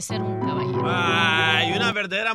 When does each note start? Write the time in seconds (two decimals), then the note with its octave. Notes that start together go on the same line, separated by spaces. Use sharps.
0.10 A2 F#3
0.41 C3 F#3 B5
0.58 C6
0.73 A2 E3 G3 B5
0.90 C6
1.06 A2 G3 B5
1.38 A2 E3 G3 G5
1.54 F#5
1.62 G5
1.69 A2 E3 G3 F#5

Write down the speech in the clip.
ser un caballero. Ay, una verdadera